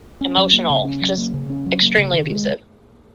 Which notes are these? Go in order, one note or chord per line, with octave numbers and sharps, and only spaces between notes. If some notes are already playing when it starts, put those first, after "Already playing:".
C#4
F#3
A#3
C#3
C#4
F#3
A#3
C#3
C#4
F#3
A#3
C#3
D#3
G#3